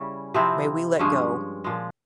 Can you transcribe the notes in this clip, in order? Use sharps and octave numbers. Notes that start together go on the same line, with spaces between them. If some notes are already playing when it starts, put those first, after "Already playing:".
Already playing: C#3 G3 C#4 E4
C3 F3 C4 E4
G2 F3 G#3 C#4
A#2 F3 G#3